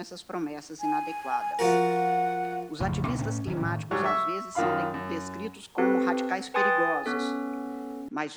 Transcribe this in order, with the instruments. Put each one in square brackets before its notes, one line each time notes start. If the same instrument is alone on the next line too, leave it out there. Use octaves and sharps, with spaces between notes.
[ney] G#5
[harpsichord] F3 F#4 A#4 [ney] F#5
[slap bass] A1 F2 C#3
C#2 B2 A3 B3
A2 C#4
G2 D#3 F#3 C#4
A2 D#3
[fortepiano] G#2 F#3 G3 C#6
E5 C#6 E6
F#2 D#3 F4 F5 B5
F#2
[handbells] C4 G4 A4 B4
B4 G5 G#5 C6 D#6 A6
B3 C#4 A4